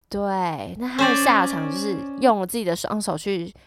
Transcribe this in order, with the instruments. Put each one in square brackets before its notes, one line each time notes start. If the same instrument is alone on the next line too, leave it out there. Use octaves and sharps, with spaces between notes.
[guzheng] C#4 C5 D5